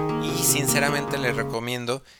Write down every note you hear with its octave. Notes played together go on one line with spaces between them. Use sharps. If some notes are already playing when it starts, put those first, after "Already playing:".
Already playing: D#3 G#4
A#3
C3
C3
A#3
G#3
C#3
C#3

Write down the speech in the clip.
y sinceramente les recomiendo